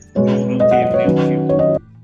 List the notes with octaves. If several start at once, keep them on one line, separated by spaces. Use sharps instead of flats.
B2 G#3 B3 C#5
D#5
F#5
D#5
C#5
D#3 F#3 C#4 B4
C#5
D#5